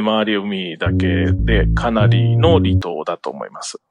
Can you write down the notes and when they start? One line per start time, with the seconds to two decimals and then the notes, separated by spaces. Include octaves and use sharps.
0.86 F#2
1.38 A1
2.00 A#2
2.45 F#2